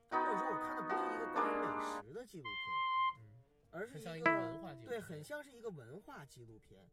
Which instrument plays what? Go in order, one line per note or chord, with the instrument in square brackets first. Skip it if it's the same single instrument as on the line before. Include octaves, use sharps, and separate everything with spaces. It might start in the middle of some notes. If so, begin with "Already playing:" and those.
[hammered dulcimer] B3 D#4 F#4 G5
F3 F#4
G3 G#3 A#3 D4
[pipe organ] C6
[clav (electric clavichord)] E4